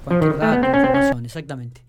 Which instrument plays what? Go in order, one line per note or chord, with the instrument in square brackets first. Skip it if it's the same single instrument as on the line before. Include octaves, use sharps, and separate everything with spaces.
[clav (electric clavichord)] F3
D#3
A3
B3
C4
C#4
C4
C#4